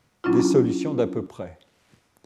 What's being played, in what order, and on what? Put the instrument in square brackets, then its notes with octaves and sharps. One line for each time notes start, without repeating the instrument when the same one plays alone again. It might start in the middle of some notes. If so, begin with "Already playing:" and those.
[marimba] F#3 C#4 D4 E4 F4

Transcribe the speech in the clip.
des solutions d'à peu près.